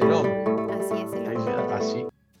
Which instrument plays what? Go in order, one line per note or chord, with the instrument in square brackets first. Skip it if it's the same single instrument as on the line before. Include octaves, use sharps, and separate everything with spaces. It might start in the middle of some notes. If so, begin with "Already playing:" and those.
[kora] A2 G3
G3
A2 A3
A3
G3 A3
G3
A2 A3
G3
A2 C4
B3
G3 A3
G3
A2 A3